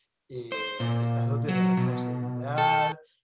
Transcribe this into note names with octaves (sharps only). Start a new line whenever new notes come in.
C5
A#2
F#3
B2
A4